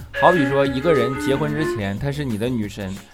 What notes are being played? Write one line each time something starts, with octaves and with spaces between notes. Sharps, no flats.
C#5
C#4
G#4
D4
A3
F4